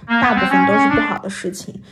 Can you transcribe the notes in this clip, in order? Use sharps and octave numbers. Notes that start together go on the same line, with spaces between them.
A#3
B3
C4
C#4
C#4
D4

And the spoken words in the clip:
大部分都是不好的事情，